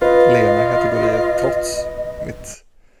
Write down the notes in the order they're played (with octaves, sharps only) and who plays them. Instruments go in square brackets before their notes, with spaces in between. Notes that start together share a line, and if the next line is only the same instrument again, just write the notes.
[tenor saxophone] F4 [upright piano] B4 [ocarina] D#5